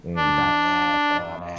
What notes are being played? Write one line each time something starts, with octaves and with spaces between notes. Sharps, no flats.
D4